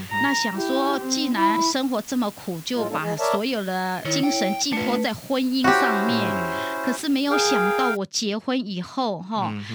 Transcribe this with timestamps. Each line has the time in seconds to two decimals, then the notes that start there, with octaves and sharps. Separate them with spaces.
0.11 A#5
0.54 E4 G4
1.00 C4
1.36 E4 B5
2.75 A2 G#3 F4
2.89 B2 G3 A#3 C#4 D#4 A4
3.01 G#3 G#4
3.19 A#4 C#5 D5 E5 A5
4.05 D#3 E4 C#5
4.24 G5
4.73 A3 D4 F4 B4
5.64 C#4 E4 F#4 G4 C5
7.31 G#4 A#4 F5 G5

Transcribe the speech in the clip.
那想说，既然生活这么苦，就把所有的精神寄托在婚姻上面。可是没有想到，我结婚以后，哈，